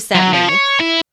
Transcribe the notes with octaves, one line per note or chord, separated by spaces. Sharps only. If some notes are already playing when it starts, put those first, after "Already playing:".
F#3
F3
C#5
E4